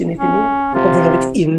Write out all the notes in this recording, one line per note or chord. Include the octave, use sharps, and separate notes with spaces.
C#4
C3 F4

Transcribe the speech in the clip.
i 99. Det kom for så vidt inn